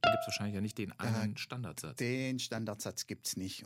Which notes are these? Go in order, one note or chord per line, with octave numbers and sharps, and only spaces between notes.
E5 F5